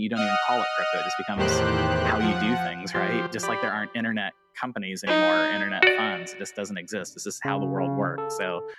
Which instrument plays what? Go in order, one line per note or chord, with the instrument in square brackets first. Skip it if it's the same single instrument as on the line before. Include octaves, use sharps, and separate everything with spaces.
[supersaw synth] D#5 F#5 D#6 F6
E2 A2 D#3 G4 C5 F#6
F3 F#5
[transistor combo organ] F3 G4 C5
G4 D5 B5
[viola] D#4
[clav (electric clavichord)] F#4 D5
[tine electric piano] C#3
C#3
A4